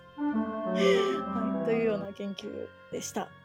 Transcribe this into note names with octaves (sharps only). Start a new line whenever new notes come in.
D4
A3
A3
F#3
G4
C4
C4
G3
A3
E3
B3
E3